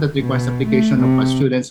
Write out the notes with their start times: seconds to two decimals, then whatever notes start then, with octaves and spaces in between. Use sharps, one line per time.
0.19 B2
0.66 A3
1.00 C3